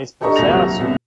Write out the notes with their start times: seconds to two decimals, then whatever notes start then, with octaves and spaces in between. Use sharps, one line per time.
0.21 D4 G4 A4 D#5 A#5 C#6
0.36 D#1 C2 F#4 G4 A#6 F7
0.51 F#3
0.79 C2 C3 B3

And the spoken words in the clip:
esse processo